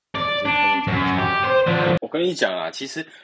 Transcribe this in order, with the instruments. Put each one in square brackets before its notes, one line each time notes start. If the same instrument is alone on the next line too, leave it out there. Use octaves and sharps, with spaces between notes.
[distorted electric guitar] D5
D4
F#2
G4
C5
D3 F3